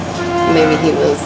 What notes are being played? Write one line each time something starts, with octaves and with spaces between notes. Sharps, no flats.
F4
G3 B3 C4 F5 F#5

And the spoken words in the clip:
Maybe he was.